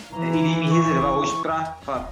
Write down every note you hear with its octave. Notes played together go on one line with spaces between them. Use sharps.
E3 A#5
C#6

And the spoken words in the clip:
é, irei me reservar hoje para